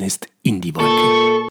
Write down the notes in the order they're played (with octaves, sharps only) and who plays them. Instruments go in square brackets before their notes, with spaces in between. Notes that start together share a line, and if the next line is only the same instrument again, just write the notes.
[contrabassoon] A#2 [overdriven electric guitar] A4 [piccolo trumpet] C#6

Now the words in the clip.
ist, in die Wolke.